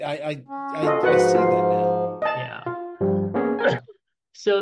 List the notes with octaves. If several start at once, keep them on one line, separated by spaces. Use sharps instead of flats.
C#4
F4 A4 D#5
G#2 F3 F#4 B4 F#5
F4
D#5 A5
F4
G2 F3 G3
A#3 B3 C#4 G#4
B3 A#4 G#5